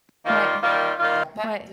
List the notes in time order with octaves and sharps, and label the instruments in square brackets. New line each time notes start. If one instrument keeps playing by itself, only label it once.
[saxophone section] D#3 G3 A#3 F4
D#3 G3 A#3 F4
D#3 G3 A#3 F4